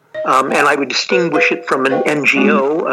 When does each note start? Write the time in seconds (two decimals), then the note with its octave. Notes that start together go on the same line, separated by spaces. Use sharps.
0.14 D#5
0.48 E5 G5 A5
1.11 B4
1.33 G#4 A#4 B4 F5
1.89 B4 C5 D#5 F5 G5 C#6
2.36 G3 G#3 B3 D4 F#4 G4